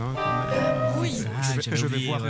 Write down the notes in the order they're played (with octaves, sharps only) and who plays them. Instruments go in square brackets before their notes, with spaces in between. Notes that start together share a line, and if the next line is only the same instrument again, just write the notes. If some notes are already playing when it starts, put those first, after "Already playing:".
[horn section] D3 G4 [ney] D#5
[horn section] G2 [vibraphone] F#3 B3 C4 [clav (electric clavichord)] C5 D5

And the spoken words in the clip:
hein, quand même. Euh, oui. c'est- Ah, je vais- je vais oublié, voir, ouais.